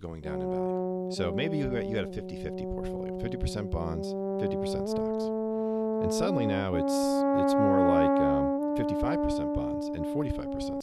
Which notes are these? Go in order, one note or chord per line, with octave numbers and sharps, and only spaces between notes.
F#3
G3
F#3
G3
A3
C#4
C#4
D4
D4
C#4